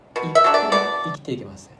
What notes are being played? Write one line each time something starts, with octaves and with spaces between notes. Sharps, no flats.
B2
E5
F#3 A3 D4
D5
B2 D5